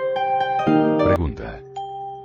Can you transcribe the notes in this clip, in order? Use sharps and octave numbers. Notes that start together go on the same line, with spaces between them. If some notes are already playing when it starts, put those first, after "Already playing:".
Already playing: C5
G5
G5
D#5
D#3 A#3 D#4 G4 F5
D5